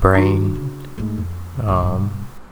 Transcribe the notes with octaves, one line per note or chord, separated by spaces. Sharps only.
D#3 D4 F#4
C#3
G#2 A3
F2
A1 C#3
G2 B2